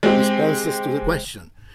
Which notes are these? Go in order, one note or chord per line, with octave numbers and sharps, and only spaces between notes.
G#3 C4 G4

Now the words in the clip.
responses to the question.